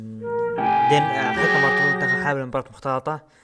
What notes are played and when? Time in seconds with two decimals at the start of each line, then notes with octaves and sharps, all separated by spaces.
0.20 A#4
0.58 A2 C3 G4 G5 G#5
1.37 F#3 G#4 A#6